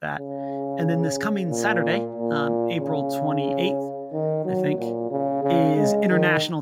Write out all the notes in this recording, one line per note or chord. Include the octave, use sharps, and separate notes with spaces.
C#3
A#2
A#2
C#3
D#3
F#3
A#2
C#3
C#3
G#3
D#3